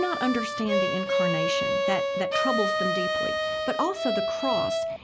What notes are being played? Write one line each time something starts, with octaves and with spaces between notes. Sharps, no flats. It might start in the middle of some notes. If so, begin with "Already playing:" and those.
Already playing: D5
C#5
C#5
D#5
E5
E5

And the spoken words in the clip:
not understand the incarnation. That, that troubles them deeply. But also the cross.